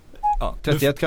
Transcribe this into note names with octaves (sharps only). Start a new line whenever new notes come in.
G#5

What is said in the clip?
Ja, 31 du, kanske?